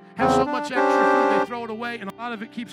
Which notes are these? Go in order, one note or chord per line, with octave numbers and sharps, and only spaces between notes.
E2 C#3 C4
D4
C#4 D4 G4 C5